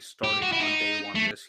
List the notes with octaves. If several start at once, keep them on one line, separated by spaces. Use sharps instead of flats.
G4
F#4
E4
D#4
A3